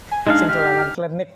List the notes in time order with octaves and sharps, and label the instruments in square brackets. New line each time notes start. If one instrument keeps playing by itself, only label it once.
[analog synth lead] G#5
[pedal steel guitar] G#3 D4 F5 [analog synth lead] D#4
[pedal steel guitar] G4 [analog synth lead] F6